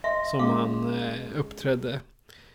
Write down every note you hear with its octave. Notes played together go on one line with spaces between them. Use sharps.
D#5 E5 C6
G#3 C#4 F5 C6 D6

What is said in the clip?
Som han eh, uppträdde.